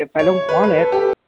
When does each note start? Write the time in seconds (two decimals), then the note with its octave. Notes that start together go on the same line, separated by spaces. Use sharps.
0.19 C#5
0.49 B4
0.63 B4
0.78 A4
0.92 G4